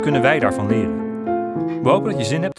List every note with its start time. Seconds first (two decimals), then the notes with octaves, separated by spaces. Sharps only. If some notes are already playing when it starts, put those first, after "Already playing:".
Already playing: A3 A4
0.12 F4
0.41 C4
0.69 A3
0.99 A4
1.26 F4
1.55 E3
1.85 C#3
2.13 C#4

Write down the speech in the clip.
kunnen wij daarvan leren? We hopen dat je zin hebt